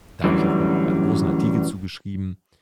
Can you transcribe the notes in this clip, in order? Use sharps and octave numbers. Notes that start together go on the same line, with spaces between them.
F#2 A2 D3 E3 F#3 G3